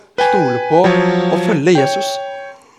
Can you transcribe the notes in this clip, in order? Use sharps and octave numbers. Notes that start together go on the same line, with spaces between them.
B4 G5 G#5
F3 F#3 C#5
C#5 G5